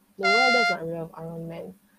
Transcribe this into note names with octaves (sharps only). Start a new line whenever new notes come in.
F5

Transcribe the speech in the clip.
the world does not revolve around men.